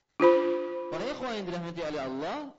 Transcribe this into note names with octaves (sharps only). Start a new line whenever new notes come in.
D4 F4 C5 B5